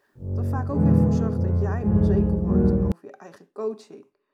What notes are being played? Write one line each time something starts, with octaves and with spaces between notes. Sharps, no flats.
F#1
E2 A#2 D3 E3 G#3
F2
G1 C2 F2 G#2 G#3
A#1 D#2 F#3 G3